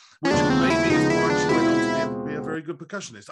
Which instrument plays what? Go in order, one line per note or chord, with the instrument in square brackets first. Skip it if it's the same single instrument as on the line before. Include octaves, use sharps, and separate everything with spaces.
[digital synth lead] C#4
[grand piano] D#2 C#3 F3 G#3 B3 [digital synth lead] D4
[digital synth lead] C4
E4
[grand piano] D#2 C#3 F3 G#3 B3 [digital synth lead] D#4
[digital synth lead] E4
D4
[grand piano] B2 G#3 C4 F4 [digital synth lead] E4